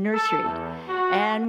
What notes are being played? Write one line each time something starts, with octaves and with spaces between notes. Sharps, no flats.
A4
E2
F#4